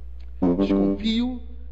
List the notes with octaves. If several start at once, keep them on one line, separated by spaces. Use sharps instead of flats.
F#2
F2
G2
G2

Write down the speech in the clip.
Desconfio